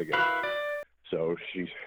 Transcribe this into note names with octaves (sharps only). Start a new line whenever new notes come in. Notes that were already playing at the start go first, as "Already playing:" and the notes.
E4 F#4 A#4 B4 F5
D5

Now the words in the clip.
again. So she.